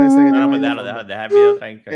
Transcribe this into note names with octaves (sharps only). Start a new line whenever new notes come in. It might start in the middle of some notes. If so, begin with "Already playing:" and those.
Already playing: C#4
G#4